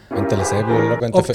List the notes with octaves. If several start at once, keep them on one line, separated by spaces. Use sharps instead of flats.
C#4 E4 F4 G4 A#4
G4 G#4 B4 C5 G#5
E3 A3 D4 G#4 A#4 B4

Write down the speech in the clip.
أنت اللي سايب له اللوجو أنت ف...